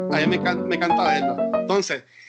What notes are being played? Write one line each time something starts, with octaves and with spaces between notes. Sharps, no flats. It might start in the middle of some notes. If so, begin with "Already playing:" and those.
Already playing: F#3
D3
G2
B3
F#3
E4
A#3 G#5
F#3 G5
C#4 F5
A#3 E5
F#3 D#5